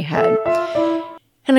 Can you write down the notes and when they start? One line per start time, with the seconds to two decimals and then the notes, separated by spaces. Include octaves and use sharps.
0.15 A4 E5
0.45 F4 E5
0.74 E4 D5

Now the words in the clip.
head. And